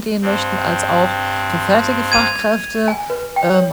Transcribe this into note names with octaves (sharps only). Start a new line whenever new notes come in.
G2 C4
G#6 D#7 F7
G#5
B4
G5
C#5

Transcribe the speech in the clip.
gehen möchten, als auch für fertige Fachkräfte ähm,